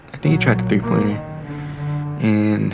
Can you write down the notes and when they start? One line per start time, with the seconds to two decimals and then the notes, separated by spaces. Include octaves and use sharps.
0.23 A#1 A#2 F#3
0.84 A#3
1.14 F#1 F#2 D#3
1.45 D3
1.76 D3